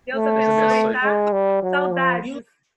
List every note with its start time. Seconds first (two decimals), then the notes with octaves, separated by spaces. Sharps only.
0.15 A3
1.04 G#3
1.33 G3
1.63 F#3
1.91 F3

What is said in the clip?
Deus abençoe, Deus abençoe tá? Saudades.